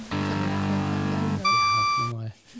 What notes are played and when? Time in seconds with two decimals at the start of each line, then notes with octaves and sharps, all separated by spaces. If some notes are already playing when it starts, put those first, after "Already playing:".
0.12 G2 D3
1.45 D6